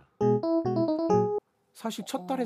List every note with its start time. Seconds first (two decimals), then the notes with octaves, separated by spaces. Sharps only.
0.21 B2 G#3 G#4
0.43 E4
0.65 B2 G#3 F#4
0.76 E4
0.88 D#4
0.99 E4
1.09 A#2 F#3 G#4